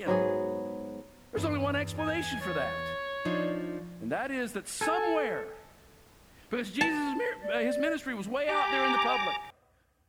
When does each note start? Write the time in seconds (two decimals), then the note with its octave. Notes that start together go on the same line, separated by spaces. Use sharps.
0.06 G#2 F#3 B3 G#4
1.37 E2 G2
1.99 G#5
2.41 C#5 A6
3.25 F3 D4 D#4 D5
4.81 A4 G#5
6.81 A5
7.43 D5
8.49 G4 G#5 A#5 D6